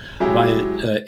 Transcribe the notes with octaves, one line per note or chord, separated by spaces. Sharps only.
F#3 G#3 E4 G4 G#4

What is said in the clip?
weil äh,